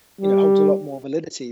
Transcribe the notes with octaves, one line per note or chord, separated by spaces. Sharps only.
G3